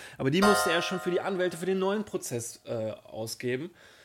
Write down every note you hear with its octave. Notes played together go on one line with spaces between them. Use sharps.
C5 D#5 F5 F#5 A5 C6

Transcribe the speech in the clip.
Aber die musste er schon für die Anwälte für den neuen Prozess äh, ausgeben,